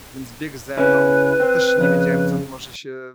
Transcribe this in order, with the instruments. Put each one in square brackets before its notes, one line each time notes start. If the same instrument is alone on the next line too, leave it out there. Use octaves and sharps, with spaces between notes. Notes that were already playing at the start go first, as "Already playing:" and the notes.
[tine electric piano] C#3 C#4 E4 [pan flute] B4
[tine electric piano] C4
F2 C#3